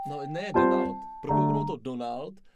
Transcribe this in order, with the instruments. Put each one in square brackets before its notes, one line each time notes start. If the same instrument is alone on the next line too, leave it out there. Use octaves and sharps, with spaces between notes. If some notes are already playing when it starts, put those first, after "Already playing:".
Already playing: [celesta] G5
[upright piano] G3 C4 F4 C5 [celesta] A5
[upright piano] D3 A3 D4 [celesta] A#5